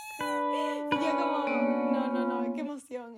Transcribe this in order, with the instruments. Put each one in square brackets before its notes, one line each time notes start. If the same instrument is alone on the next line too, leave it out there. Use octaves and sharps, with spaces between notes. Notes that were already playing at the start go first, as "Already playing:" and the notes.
[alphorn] D4 [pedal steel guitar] B4
[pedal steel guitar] C#4 B4
[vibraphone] A#3 B3 C#5
[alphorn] F4